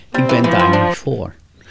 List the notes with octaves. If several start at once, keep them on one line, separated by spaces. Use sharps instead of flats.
G3 C4
E3
E3 F3
C4
D4